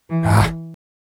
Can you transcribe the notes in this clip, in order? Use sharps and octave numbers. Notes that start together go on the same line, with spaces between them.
E3